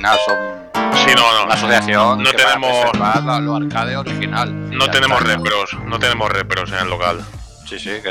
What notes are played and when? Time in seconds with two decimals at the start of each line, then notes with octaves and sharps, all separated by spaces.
0.12 C5 D#5 A5 F#7
0.29 G6
0.75 G3 A3 A#3 E4
0.92 C#3 B3 C#5 F#5
1.52 C2 G#2
2.94 E1 A#1 G#2 G#3
3.14 D3 D4
3.70 A#1
4.06 G#1 D#3
5.20 E2
5.72 G#1 B2